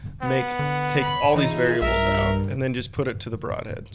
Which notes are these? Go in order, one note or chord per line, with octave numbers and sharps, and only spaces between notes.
B3 F#5
D3
C#5 B5
E3 D#4 F4 G#4 E5
B1 G2 A#4 E5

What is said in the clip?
make take all these variables out and then just put it to the broadhead?